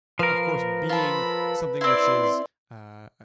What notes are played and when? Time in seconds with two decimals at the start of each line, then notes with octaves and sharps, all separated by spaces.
0.19 F3 A#4 B4 F5
0.89 F4 A4 B5
1.81 C4 E4 D5 C6